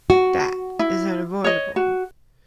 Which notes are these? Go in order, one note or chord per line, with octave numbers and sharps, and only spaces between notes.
F#4
E4
C#5 D#5
F#4